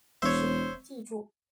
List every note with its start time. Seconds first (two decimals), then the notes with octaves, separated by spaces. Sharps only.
0.22 E1 C5 C#5 E5